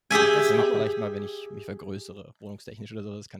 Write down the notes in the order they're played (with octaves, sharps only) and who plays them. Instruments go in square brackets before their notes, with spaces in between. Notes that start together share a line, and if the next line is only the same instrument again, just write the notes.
[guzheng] G4 G#4 E5 G#5